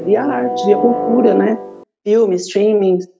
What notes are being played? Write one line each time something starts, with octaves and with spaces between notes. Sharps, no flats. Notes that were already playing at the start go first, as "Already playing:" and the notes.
Already playing: C2 B2
B3
G1 G2 D3 F3